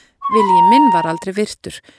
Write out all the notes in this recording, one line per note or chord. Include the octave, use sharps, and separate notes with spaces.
C#6
C6
B5
A#5